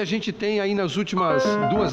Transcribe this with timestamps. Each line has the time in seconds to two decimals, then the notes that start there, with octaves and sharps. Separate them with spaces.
1.17 C#6
1.30 C4
1.45 G#3
1.62 F5
1.75 B1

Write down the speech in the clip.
a gente tem aí nas últimas duas